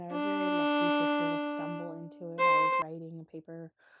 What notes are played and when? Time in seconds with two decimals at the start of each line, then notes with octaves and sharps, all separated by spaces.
0.12 D4
2.39 C5